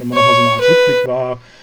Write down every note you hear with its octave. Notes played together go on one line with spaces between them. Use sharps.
C#5
B4